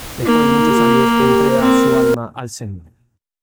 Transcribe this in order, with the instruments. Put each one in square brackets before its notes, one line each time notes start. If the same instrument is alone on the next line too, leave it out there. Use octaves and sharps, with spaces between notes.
[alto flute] F4
[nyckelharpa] A#3 [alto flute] D#4
[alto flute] C4
D#4
G4
F4
G4
A#4
G4
C5
[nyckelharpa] C4 [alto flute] A#4